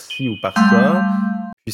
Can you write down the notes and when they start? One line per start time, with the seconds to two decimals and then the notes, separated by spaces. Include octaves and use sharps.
0.10 D#7 F#7 G7
0.56 G3 A3 F5 C6 G6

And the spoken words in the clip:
ci ou par ça. Puis